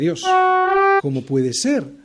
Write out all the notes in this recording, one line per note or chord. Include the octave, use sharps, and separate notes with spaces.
F#4
G4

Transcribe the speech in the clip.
Dios. ¿Cómo puede ser?